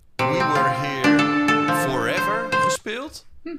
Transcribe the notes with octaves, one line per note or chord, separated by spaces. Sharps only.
C3
C4
F4
D4
A4
A4
F3
C5
C5